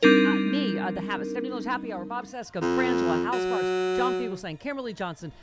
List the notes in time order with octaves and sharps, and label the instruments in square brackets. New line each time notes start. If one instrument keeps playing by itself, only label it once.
[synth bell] G3 C4 D4 D#4 A#4
[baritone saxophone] F2
F#3